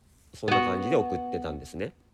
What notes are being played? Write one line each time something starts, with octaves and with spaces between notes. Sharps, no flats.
B3 F#4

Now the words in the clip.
そんな感じで送ってたんですね。